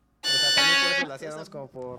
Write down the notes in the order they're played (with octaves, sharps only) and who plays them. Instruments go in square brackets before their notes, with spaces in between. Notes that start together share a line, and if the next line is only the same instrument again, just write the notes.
[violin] F#6 A6
[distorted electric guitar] C#4